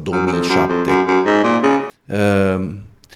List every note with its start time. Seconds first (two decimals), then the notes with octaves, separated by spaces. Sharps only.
0.12 F#2
0.27 F#2
0.32 F2
0.50 F#2
0.69 F2
0.88 F#2
1.07 F#2
1.26 G#2
1.44 A#2
1.63 C#3